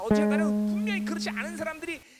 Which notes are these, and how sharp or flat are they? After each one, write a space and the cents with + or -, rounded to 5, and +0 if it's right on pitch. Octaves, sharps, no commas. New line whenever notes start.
G#3 +10